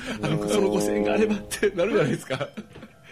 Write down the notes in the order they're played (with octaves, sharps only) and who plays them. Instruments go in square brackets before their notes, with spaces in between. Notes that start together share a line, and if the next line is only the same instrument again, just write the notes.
[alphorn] G#2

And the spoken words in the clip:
あのその5000円があればってなるじゃないですか。